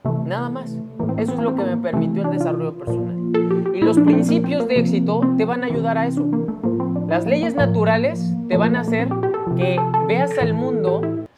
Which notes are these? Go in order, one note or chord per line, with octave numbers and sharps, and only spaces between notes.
C3 E3 A3
A2 E3 A#3
C4
A#3
C4
A#3
C4
A#3
C3 E3 A3
D4
F4
A#2 F3
A4
G4
G4
A#2 F3 E4
D4
D4
C4
A#3
C4
A#3
C3 F3
C4
C3 E3
D4
A#3
A3
A2 F3 A#3
C4
D4
E4
A#3
A#3
A2 F3 A#3
A#2 F3 A3
A#3
A3
A#3
C4
G4
G4
A4
C3 F3
G4
A4
A4
A2 E3
G4
E4